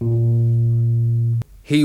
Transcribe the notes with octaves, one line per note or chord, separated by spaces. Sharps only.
A#2